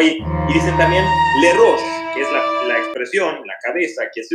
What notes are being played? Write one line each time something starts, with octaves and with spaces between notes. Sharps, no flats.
D#2 F3
A#5
E4
D5